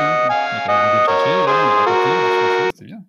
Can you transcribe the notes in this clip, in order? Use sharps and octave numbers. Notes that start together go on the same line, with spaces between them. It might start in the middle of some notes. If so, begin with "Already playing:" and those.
Already playing: D#5 F#5
F5 G#5
D#5 F#5
A#4 C#5
G#4 C5
F#4 A#4